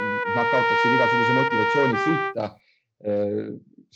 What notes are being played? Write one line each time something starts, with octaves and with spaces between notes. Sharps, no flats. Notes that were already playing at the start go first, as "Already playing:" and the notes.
Already playing: B4
A#4
A#4
G4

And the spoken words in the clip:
nad kaotaksid igasuguse motivatsiooni sõita